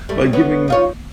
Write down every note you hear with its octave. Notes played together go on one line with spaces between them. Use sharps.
G3 A3
B3 C#5
D#4 F4 C#5